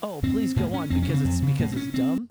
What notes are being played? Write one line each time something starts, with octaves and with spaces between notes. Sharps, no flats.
G#2 C4
G#2 A#3
C#4
F2 C4
C#4
C#3
C4
F2
C#3
G#2 A#3
C4
C#4
C4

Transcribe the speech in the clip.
oh, please go on because it's because it's dumb.